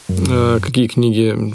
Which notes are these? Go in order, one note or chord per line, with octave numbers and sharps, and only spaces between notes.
F#2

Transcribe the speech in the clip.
А какие книги?